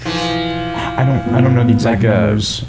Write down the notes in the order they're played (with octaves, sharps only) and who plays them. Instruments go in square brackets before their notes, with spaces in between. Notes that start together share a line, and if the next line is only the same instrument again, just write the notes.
[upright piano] E3 [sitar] F3 [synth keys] F5 C6
[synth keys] G#2 A#3 F4 [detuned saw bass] B3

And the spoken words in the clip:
I don't. I don't know the exact Like, uh, numbers.